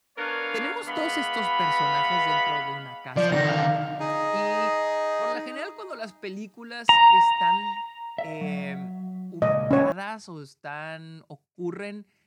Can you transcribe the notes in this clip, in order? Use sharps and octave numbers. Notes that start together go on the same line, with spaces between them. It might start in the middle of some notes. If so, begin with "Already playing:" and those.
B3 D4 A#4 B4 C#5 F5
E3 G#3 B3 F5 B5
F3 D5
D3 D#3 A#6
F5
D#4 G#4
A#5
E5
F#3
A#2 C#3 G#3 D#5
C#4 C#5